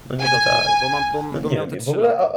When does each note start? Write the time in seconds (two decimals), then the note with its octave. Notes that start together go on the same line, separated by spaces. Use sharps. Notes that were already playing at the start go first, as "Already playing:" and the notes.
0.23 G#5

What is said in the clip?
No Dodatkowo, tak. Bo, mam, bo, No bo nie miał te wiem, w ogóle lata.